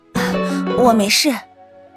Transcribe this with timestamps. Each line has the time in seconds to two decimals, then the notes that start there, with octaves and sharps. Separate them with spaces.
0.15 F#3 B3
0.33 F#4 A4 D5
0.49 C#4
0.67 F#4 B4
0.77 F#3
0.85 G#3 A3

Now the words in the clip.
：“我没事。